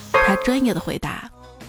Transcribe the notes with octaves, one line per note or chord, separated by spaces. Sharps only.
A4 C5 C#5 C6 D#6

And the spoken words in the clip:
他专业的回答：